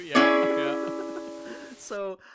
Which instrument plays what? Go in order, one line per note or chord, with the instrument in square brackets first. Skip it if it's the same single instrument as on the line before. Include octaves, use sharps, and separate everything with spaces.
[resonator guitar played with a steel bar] C#4 E4 G#4 C#5 D5